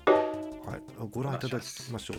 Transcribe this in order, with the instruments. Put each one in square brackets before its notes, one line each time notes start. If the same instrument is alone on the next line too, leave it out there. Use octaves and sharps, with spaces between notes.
[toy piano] D#4 E5 A5 [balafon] F#4 C#5 D#5 [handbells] G4 B4